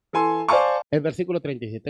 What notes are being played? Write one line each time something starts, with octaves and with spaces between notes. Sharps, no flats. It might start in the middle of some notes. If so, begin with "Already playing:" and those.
E3 A4 G#5 C6
C5 D5 F5 G#5 A5 C#6